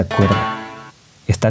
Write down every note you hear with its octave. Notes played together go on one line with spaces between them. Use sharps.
A3
C#3
A2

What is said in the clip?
acuerda. Está